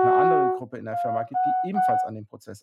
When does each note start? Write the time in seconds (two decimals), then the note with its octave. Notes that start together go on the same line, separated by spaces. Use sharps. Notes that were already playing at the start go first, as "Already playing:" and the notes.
Already playing: F#4
0.93 F5
1.35 F#5
1.76 F#5